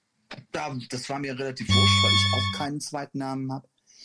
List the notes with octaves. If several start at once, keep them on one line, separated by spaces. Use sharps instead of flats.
G2 C#6 A6